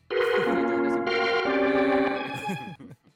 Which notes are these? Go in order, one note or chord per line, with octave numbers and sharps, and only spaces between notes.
F#4 G#4 A#4 B4 C6
A#3 C#4 F4
F#4 A#4 F5 G5 C6 F6
C4 C#4 G4 D5
G#5